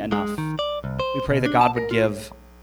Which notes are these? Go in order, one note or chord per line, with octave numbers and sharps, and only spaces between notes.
G#3
D#3
D5
C2
C5
B2
D4
A5
A#4
F4